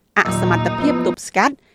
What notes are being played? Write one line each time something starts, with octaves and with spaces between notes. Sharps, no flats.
D#2 A#2 F#3 D#4 G4
F3 B3 E4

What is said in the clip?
អសមត្ថភាពទប់ស្កាត់